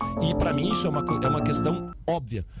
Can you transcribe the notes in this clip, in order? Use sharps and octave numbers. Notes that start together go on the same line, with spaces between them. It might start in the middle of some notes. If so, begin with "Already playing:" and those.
F1 C#6
F1
D3
E2 E6
F3
D6
E2
F3 E6
A#1 C#6
A2 E6
A#1
F3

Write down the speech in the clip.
E pra mim isso é uma, é uma questão óbvia.